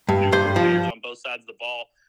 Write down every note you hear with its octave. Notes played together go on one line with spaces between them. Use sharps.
G2
G2 C5
F3